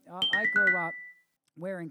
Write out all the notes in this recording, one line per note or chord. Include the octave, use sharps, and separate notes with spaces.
G7
A#6
B6
F#6
B6